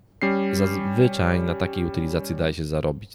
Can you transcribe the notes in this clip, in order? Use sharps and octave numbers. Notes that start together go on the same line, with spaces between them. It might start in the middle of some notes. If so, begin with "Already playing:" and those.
G3 C#4 C7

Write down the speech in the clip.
Zazwyczaj na takiej utylizacji daje się zarobić.